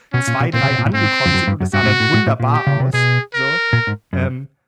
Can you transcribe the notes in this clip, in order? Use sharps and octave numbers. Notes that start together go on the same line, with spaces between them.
B2 C#4
A#2
B2
A#2 C4
C3
B2
A#2
A2
G#2 C4
F2
F#2
G2
F#2
G2 F#4
A2
G#2
A2
A2
A2
A#2
G4
C#3
C3
B2 G#4
A#4
A#2
G#2
F#2